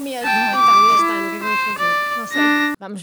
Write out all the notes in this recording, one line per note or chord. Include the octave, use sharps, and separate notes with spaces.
G5 A5
D6
E4
C5
D5
D4 A#6